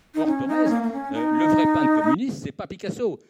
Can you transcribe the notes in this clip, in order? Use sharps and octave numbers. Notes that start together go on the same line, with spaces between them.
D#4
C#4
D#4
C#4
A#3
A#3
C#4
D#4